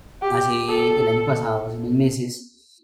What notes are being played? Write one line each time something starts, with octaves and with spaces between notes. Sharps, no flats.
G4
A4